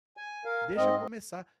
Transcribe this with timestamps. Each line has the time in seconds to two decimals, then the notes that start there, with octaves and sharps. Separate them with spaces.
0.17 G#5
0.45 A#4 F5
0.77 G#2 C4 D#5